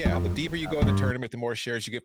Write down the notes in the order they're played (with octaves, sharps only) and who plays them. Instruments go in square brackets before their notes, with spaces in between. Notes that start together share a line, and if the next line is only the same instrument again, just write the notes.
[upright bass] F2
A2
G2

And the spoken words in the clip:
yeah, the deeper with you go in the tournament, the more shares you get.